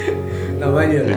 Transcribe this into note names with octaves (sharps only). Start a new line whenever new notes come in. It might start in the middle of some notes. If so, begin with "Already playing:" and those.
Already playing: F#2 G#4
C#3 F#3
F#2
C#3 F#3
F#2 G4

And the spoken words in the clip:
Tá maneiro.